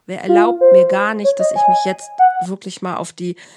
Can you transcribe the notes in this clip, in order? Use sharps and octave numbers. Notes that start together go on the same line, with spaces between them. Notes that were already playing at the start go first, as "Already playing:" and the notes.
F4
C5
C#5
D#5
G#5
F#5